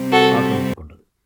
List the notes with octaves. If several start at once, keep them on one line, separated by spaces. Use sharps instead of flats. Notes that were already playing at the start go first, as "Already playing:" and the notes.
Already playing: C3 G3 C4
F#4 A4